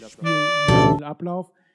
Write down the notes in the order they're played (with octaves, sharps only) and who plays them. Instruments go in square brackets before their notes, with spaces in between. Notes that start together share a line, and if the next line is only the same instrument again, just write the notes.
[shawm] D5
[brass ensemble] A1 D2 [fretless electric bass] B2 F3 [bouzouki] A4